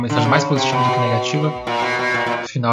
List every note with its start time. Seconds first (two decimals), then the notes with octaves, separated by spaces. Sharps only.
0.10 D3
0.25 C#3
0.56 C3
0.72 B2
1.67 A#2
1.82 B2
1.99 B2
2.14 A#2
2.26 A#2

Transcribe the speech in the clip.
mensagem mais positiva do que negativa. Afinal,